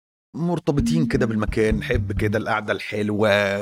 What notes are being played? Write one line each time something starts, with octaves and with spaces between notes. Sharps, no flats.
A#3
G#3
D#3
D3
G2
G#2